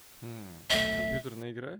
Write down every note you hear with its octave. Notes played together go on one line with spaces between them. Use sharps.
D#1 B1 A3 E5